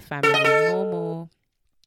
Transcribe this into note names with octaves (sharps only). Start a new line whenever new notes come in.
A4
D#5
A4